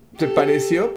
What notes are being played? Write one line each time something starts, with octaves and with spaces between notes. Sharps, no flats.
G4 A4